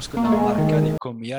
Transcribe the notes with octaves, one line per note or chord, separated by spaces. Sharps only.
A#3
A3
G#3
D#3